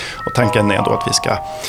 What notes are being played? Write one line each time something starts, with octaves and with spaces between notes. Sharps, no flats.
E6 A#6
B4 D#5 G#5 B5 C6 E6
F5 F#5 A#5 C#6 D6
D#5 G5